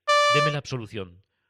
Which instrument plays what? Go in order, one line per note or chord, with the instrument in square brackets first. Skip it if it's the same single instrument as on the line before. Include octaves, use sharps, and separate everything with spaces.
[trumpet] D5